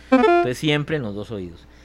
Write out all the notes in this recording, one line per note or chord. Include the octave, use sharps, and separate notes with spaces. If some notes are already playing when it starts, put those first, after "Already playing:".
C4
B3
A4
F4